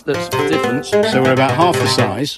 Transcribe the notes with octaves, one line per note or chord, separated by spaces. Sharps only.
F3
C3
D3
C4
B3
G#3
A3
B3
E3
C3
B2
C3
C3
B2
C3
B2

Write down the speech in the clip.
that's different. So we're about half the size.